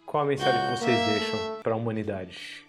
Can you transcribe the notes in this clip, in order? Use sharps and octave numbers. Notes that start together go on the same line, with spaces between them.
C#2 F#4 G6
A#3 E5
A3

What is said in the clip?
Qual a mensagem que vocês deixam para a humanidade?